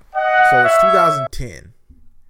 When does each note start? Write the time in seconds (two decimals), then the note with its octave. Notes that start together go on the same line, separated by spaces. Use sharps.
0.16 D#5 F#5
0.63 C#5 E5